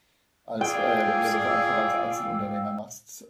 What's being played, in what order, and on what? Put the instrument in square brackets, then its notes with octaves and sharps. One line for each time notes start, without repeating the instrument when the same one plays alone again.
[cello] F4 D5 [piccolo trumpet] G#4 [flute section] F5 E6 [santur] G5